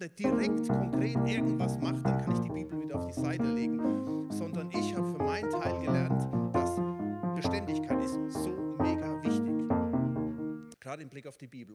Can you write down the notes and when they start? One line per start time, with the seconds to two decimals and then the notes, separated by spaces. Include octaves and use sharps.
0.24 D#2 C4
0.32 A#3
0.39 G#3
0.47 D#3 A#3
0.69 C2
0.92 C3 D#3
1.15 C2 A#3
1.37 C3 D#3
1.60 C2
1.82 C3 D#3
2.05 C2
2.27 A#2 F3
2.50 D#2
2.72 D#3
2.94 F2
3.17 C3 D#3
3.39 D#2 A#3
3.62 D#3
3.79 D#4
3.84 G#2 C4
4.07 D#3
4.30 G#2
4.53 F3
4.74 G#2 F4
4.97 F3
5.20 F2 G#4
5.42 D#3 A#4
5.53 F4
5.65 F2 C4
5.87 C3 F3
6.10 C2
6.33 A#2 F3
6.54 F2 F4
6.77 F3
6.99 G#2
7.23 F3
7.44 F2
7.67 D#3
7.90 D#2 C4
8.12 D#3
8.35 D#2
8.58 D#3
8.80 F2 D#4
9.02 D#3
9.25 G#2 A#3
9.48 D#3
9.70 F2 A#3
9.93 C3 D#3
10.16 D#2
10.38 D#3